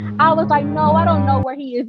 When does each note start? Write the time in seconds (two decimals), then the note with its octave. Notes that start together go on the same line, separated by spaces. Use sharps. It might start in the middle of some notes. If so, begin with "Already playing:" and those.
Already playing: G#2
0.20 C#3
0.51 D#3
0.81 G2 G3